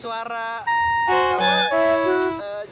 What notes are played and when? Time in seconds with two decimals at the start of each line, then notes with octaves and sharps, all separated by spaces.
0.67 A#5
1.07 F#4 C5 G#5
1.39 F#3 B4 G#5 A6
1.71 E4 C#5 E5
2.04 F#4